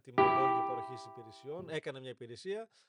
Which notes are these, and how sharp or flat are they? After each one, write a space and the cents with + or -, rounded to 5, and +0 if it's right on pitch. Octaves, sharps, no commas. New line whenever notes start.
E4 +0 G4 +0